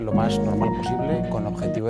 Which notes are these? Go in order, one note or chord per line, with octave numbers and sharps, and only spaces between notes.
G#1 G#2 D#3 A#3 C#5
A#4
A#4
A#1 A#2 F#3 A#3 A#5
F#5
D#5
A#1 A#2 F#3 A#3
D#3 F#3 A#3 D#5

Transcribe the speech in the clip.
lo más normal posible con el objetivo